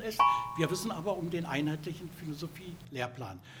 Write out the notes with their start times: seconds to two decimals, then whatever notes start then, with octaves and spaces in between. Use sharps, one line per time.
0.19 G#5 A#5 B5 C#6